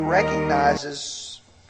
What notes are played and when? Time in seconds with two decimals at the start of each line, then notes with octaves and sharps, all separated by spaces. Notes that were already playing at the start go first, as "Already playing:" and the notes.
Already playing: D#2 D#3 G3 A#3
0.12 A#4 D#5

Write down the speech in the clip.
recognizes